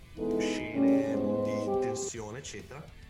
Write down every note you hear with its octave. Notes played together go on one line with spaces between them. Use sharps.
E3 G#3 B3 D#4 E4 A4
C#3 G3 A3 C#4
G#3 B3 C5
G4